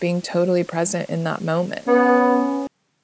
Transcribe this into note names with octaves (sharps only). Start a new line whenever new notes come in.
B3 C#4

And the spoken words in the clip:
being totally present in that moment.